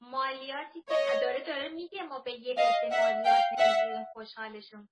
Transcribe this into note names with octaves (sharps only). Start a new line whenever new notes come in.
C#5 D#5
D#5 F5
E5 F#5
F5 G5
E5 F#5